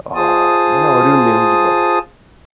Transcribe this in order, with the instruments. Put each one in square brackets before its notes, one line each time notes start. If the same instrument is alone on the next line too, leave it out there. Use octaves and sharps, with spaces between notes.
[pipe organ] F4 G#4 C5 A5 D#6